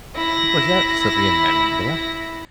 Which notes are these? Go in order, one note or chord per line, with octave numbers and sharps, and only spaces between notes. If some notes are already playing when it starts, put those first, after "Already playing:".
E4 A#6